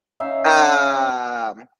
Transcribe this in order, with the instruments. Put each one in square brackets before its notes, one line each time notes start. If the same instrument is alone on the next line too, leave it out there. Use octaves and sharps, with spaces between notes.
[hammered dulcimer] C#4 D#4 E5 F5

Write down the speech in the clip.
a,